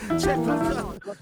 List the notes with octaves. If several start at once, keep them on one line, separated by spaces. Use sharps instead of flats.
E2 E4
G4
E3 A#3
D4
E1 E4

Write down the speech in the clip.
C'è qualcosa